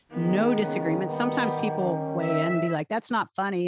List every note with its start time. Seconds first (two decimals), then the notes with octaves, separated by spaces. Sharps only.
0.11 D#3 G#3 B3
0.63 C#3
1.08 G3 B3
1.80 C#4
2.20 E5